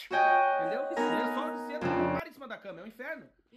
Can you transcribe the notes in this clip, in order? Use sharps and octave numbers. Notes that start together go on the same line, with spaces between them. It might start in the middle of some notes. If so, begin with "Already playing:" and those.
F#4 C#5 D#5 G5 G#5 F#6
B3 D#4 A#4 G#5
F2 C#3 D4